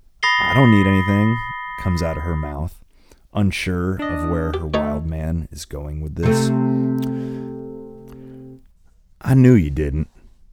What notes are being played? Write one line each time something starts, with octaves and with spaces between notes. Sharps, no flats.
B5 D#6 A6 A#6 C7 G7
D4 D#5
G4
A3 D#4 A4 C#5
C3 A3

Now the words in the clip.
I don't need anything comes out of her mouth, unsure of where her wild man is going with this. I knew you didn't.